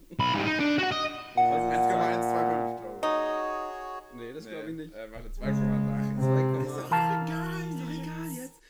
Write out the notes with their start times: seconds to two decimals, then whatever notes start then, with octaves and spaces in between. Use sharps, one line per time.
0.19 B1 B5
0.34 G#2 G3
0.46 D#4
0.60 D4
0.79 F#4 F#5
0.92 D#5
1.37 A#2 F#5
3.03 D#4 F#4 G#4 C#5
5.41 C#3 G#3
6.18 C3 C4
6.91 E3 A#4 F5 A5